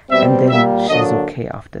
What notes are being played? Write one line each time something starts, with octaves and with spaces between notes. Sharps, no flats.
B2 G3 C4 E5
A#2 G3 A#3 E5
D3 F#3 A#3 D4 D#5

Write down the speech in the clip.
and then she's okay after